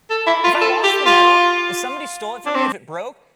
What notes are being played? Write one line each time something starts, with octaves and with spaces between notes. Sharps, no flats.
A4
E4
F4
A4
G4
F4
D4
C4